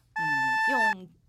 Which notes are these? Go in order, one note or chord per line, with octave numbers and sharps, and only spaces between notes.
A5